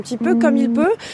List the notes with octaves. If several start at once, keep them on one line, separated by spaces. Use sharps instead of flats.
A#3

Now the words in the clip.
petit peu comme il peut.